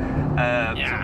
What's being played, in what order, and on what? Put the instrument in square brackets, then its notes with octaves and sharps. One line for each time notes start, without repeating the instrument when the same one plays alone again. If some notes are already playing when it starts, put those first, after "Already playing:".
Already playing: [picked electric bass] C4
D3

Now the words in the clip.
Uh, Yeah.